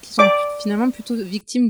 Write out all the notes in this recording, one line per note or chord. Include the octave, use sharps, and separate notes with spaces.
D5 D6